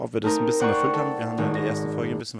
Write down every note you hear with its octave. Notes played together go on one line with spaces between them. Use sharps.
A3 C4 D#4 A#4
C5 D5 F#5 G5 A#5 C#6
A4
G#1
A#6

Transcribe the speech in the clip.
ob wir das ein bisschen erfüllt haben. Wir haben ja in der ersten Folge ein bisschen